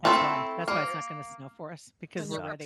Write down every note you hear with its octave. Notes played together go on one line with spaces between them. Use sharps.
A3 C4 D4 E4 A4
A#3